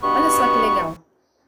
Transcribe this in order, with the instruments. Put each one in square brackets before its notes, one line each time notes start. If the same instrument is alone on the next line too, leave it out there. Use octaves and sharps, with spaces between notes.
[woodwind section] G2 B2 B3 C#6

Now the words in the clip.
Olha só que legal.